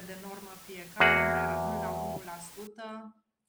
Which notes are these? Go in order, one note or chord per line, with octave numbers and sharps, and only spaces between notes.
E2 A#3 F#4 G#4 F#5